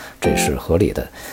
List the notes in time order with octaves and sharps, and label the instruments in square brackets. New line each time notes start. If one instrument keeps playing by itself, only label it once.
[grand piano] F3 A3 C4 G4 [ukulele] G5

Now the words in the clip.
这是合理的，